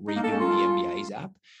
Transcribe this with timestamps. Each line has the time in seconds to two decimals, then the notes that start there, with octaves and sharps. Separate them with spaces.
0.08 D#4
0.16 A#3
0.24 A4
0.32 C#4
0.40 F4